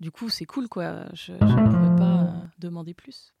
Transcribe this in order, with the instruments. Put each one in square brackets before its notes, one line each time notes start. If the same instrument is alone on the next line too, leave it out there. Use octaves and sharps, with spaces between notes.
[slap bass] G#2
B2
A3
A2
F3